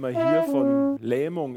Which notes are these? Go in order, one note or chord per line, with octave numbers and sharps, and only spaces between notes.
E4
C#4